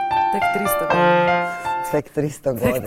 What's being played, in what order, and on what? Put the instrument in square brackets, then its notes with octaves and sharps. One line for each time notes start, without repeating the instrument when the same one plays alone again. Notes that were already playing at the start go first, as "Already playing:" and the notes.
Already playing: [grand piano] G5
A5
G5
F5
D5
[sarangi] F3 [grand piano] C5
[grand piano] F5
A5